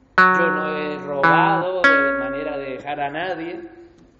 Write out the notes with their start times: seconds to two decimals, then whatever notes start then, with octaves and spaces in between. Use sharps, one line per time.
0.18 F#3
1.23 E3
1.84 C#4